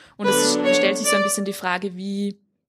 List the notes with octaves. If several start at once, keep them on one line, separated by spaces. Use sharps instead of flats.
D3 F#3 B3 D4 B4
C#5
D5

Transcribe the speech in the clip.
und es ist, stellt sich so ein bisschen die Frage, wie